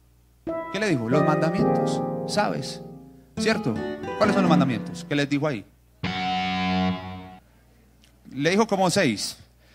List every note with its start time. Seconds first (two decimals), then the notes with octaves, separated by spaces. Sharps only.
0.47 E4 E5
0.91 E4
1.11 F3 G4 D5 D#5
1.58 D3 D#3 A#3 C4 G4 G#4
3.37 A3
3.52 G#4
3.76 D4 F#4
4.03 G4 B4
4.23 F#3 G#3 A3 B3 D4
4.46 D3 F3 G3 A#3 B3 E4
6.04 F#2 F#5